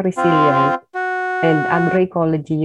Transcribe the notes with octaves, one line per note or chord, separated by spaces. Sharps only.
C4 F4
F#4